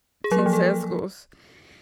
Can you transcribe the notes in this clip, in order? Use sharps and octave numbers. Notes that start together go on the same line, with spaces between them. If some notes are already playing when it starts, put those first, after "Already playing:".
G#4
F#3
A#3
F3
A4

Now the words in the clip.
Sin sesgos